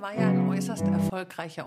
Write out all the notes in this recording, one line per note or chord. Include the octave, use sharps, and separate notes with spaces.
C#3 F#3 B3
G2 E3